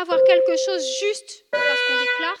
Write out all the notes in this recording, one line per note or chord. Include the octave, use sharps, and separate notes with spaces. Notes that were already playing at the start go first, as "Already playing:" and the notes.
C5
B4 D5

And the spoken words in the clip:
avoir quelque chose juste parce qu'on déclare